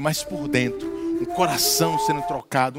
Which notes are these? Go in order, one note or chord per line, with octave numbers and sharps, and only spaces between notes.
D5
D4
G4
E4
F4
F5
G#4
A5
F5